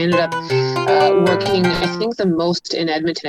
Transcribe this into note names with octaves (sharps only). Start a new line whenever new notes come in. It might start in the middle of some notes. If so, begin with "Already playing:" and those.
E3 C5
B4
C3 A4
F4
G3
D4
A2 B4
G5
F3 G5
G5